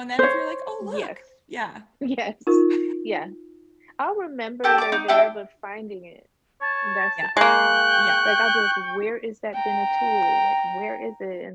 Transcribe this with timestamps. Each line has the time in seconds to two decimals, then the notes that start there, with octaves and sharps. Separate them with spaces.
0.19 C5 C#5
2.47 D#4 F4 A#4
4.64 D4 G4 A4
4.78 D5 D6
4.92 D#4
5.08 D4 E4 G4 G5
6.61 C#5 A5
7.37 G#3 A#3 G5 C#6 F#6
9.54 G5 A#5